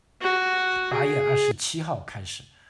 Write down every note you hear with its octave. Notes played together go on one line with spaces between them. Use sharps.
F#4
G#4